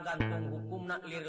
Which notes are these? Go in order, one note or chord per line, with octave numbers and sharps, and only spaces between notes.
A2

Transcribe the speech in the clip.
gantung hukum naklir